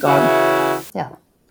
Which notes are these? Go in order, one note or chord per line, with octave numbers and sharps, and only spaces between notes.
C#3 E3 C#4 E4 F#4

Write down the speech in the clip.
gone. Yeah,